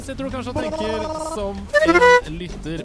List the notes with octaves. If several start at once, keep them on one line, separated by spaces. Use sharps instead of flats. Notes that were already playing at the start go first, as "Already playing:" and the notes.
D5
D#5
E4
F4
B4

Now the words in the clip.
Sitter du kanskje og tenker som en lytter.